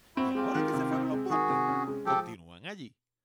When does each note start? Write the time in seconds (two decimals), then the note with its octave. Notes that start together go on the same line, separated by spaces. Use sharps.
0.16 C4 E4 F#4
0.35 G#3 F4 G4
0.55 D#3
0.74 C3
0.92 C4
1.12 G#3
1.30 D#3 F#4 G#4
1.50 C3
1.68 C#4
1.87 G#3
2.05 F3 G4 A4